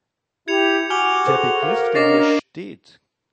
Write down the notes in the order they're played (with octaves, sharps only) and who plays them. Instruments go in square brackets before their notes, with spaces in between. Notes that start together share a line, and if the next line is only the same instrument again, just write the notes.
[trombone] E4 [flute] G4 [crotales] G#6 C#7 F7
[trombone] F#4 [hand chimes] G#5 [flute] D6 [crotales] F6 F7 G7
[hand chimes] G#4 A4 C5
[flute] A#4 [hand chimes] F5
[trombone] C#4 [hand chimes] D4 D#5 A6 [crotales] D6 A#6 C7